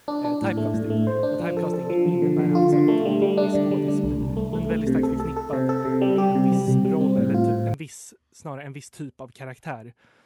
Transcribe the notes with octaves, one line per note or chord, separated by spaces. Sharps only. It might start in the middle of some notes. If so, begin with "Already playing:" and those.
D4
D4
A2
A3
A2
A3
C5
D4
F3
A4
A4
F3
F3
D3
D3
F4
D3
A3
G3
G3
D4
D3
G3
D4
C2
C2
A3
A3
A3
C3
A4
A4
A4
C3
A4
C3
G3
G4
C3
G3
C3
G3
C4
A2
F4
A2